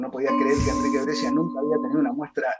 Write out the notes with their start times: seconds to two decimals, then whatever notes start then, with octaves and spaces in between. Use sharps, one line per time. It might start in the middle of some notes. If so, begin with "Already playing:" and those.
0.27 B3 D4 C#5 C6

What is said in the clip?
no podía creer que Enrique Brescia nunca había tenido una muestra